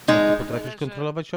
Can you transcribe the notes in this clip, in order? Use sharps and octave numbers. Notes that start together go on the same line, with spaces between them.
G#3 D#4